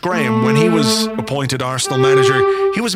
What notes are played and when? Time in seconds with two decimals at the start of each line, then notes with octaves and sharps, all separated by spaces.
0.11 A3
1.85 G4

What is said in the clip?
Graham when he was appointed Arsenal manager. He was